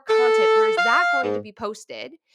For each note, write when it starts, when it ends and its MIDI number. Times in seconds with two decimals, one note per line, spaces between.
0.09 0.71 69
0.77 1.20 77
1.23 1.36 44